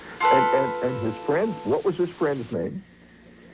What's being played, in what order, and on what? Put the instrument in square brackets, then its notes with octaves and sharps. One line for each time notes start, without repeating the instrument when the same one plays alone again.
[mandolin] F4 A4 B4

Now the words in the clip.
and and and his friend. What was his friend's name?